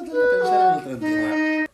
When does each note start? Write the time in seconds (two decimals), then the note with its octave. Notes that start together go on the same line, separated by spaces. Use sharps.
0.11 B4
0.41 F#4
0.99 D#4
1.29 D#4